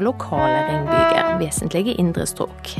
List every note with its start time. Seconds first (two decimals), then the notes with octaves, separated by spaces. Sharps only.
0.35 D#4
0.88 E4